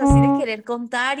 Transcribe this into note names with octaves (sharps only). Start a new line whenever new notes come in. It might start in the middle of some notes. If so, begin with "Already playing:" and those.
Already playing: C#4
C#3